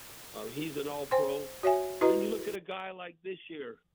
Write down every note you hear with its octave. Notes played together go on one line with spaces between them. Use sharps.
C5 G5 G#5 C6
F#4 C#5 E5 G#5
E4 F#4 B4 D#5 A#5